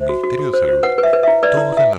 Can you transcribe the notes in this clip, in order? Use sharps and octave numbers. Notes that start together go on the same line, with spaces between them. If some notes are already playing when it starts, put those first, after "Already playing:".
Already playing: C5 E5
F#4
F#4
F#4
C5
C5
B4 F#5
B4
E5
B4
E4 E5
B4 D5
E4
E4 E5